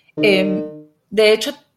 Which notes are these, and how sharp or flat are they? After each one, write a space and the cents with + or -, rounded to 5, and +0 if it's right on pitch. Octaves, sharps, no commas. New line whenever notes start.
D#3 -40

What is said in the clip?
eh, de hecho,